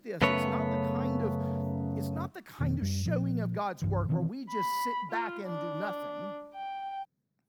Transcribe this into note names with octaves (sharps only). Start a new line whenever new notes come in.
F#2 C#3 A3 B3 B4 C#5
F2 B2 D#3 A#3
F#2 G3
A#2 F3
C2 G2 E3
B2 D#3 E3 C4
B5
F4
D4
G5